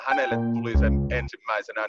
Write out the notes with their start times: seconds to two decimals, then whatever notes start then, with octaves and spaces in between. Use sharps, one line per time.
0.12 G5
0.31 A#2
0.74 C#2